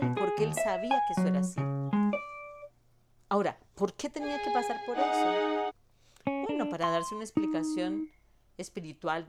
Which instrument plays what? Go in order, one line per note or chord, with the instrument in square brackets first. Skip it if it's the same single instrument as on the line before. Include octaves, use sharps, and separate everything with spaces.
[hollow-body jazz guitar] B2
G#4
D#2
E5
G#5
F#3
C#3
G#3
D5
[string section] G#4 G#5
D#4 G#4 F#5
[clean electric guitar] C#4
D4
C6
D#4